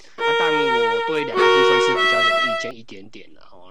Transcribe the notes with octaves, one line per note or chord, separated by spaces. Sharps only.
A#4
F#4 A#4
E5